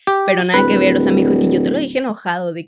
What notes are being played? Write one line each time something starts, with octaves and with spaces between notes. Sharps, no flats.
G4
D1 B4